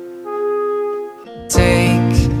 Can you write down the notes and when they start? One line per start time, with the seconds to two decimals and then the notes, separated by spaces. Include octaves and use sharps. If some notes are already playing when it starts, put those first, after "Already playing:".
0.26 G#4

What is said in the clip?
Take